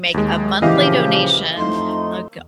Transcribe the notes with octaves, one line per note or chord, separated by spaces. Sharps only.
D#2 G#3
A#2 C#3 E3 F3 G4 D#5 F5
F2 A3 D#4 C6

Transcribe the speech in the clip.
make a monthly donation, you can